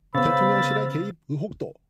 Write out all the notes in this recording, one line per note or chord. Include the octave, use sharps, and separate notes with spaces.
C#3 B3 C5 F5 B5 E6 A6